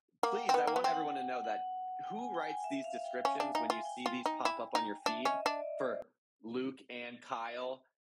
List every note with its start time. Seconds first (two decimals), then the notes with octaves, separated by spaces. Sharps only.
0.23 A#3 F#5
0.35 G5
0.46 C4 F#5
0.54 B3 G5
0.67 A#3 F#5
0.76 B3
0.82 C4 G5
0.94 F#5
1.44 F#5
2.04 G5
2.19 G#5
2.34 G5
2.49 G#5
2.64 E5
2.84 F5
3.04 G5
3.25 C#4 G#5
3.40 D4
3.55 D#4
3.70 F4 G#5
3.85 G5
4.06 F4
4.26 D#4
4.45 E4
4.75 D#4
5.06 D4 E5
5.25 C#4 D#5
5.46 D4 D5
5.81 C5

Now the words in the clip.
please, I want everyone to know that who writes these descriptions when you see these pop up on your feed for Luke and Kyle?